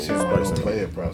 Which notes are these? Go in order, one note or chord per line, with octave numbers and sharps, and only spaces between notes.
D4
C5
B4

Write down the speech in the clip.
seeing knows? my Probably no something. player prop,